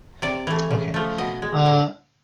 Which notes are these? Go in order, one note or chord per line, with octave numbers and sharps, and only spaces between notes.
C3 D5
E3 A3
C#3
F3 A3
B2 D#5
G#3
A2